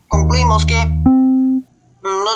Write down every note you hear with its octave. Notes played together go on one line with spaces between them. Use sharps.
D#2
C4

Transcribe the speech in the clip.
concluimos que no